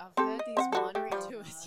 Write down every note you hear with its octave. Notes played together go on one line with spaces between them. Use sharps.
C4 G4 A4
D#5
C4 E5 F#5
G3 F#4 A4
A3 G4
F3 G3 F4